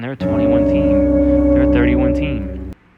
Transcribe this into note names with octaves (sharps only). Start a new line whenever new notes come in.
C2 F#2 D4 C#5